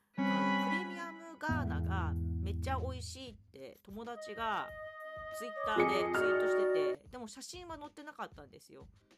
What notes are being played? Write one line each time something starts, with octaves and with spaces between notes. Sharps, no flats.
G3 C4 C#4 B4 B5
E2 G#2 B3
D#5
C#5 D6 D#6
F2 G#4 G#5 C#7
D#4 F#4 D5 G5 F6